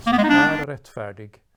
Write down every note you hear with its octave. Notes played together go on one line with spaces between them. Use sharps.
A#3
B3
G#3
D#4
D4